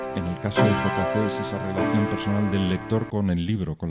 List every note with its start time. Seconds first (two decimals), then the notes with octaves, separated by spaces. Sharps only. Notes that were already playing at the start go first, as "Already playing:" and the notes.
Already playing: C3 G3 E4 C5
0.56 C3 G3 E4 G4 C5
1.78 A2 A3 D4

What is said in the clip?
En el caso de JC es esa relación personal del lector con el libro, con